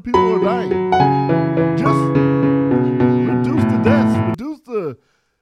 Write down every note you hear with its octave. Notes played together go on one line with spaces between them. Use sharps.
F#3 B5
F#3
F#3
F#5
C#3 G#5
E3
E3
C#3 C#6
C#3
C#3
B2
B2
B2
A2
A2
A2